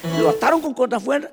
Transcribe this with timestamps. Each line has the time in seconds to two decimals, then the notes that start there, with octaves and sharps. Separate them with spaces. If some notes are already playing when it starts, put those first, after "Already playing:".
0.04 E3
0.08 C#4
0.13 E4
0.18 A3